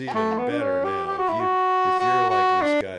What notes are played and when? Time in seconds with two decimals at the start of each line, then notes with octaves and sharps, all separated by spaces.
0.15 A3
0.38 B3
0.50 D4
0.61 C#4
0.84 G4
1.07 G4
1.18 F#4
1.29 E4
1.40 F#4
1.99 F#4
2.30 F#4
2.62 D4